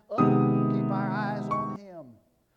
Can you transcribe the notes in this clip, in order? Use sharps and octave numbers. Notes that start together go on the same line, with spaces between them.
C3 D#3 G#3 B3 D#6
C#6